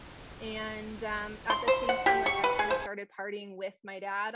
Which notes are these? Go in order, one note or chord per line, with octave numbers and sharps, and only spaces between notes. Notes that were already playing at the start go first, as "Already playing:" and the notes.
C6
C5
F#5
G4
C#6
B4
G#4
C5